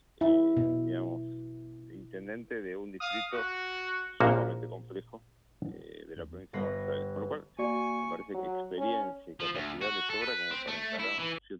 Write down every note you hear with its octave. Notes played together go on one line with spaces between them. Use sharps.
E4
B2
F5 D#6
F#4
A#1 A#2 A#3 F#4
G1 B3 B4 A#6 C7
A#3 F#4 D5 G#5 C#6
F#3
C#4
F3
D2
F#4
A4
B4
C4
A3
E4
E3